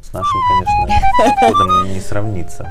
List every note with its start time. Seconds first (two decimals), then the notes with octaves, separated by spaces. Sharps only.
0.22 D6
0.32 C6
0.42 B5
0.67 G#5
0.89 G#5
1.02 G5
1.13 B5
1.25 G#5
1.37 G5
1.54 D6
1.68 D#6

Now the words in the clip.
С нашим, конечно, подходом не сравнится.